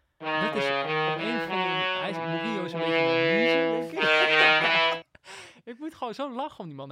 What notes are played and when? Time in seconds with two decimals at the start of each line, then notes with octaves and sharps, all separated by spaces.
0.21 D#3
0.52 C#3
0.84 D#3
1.16 E3
1.47 F#3
2.09 E3
2.72 E3
3.97 D#3
4.28 D#3
4.60 E3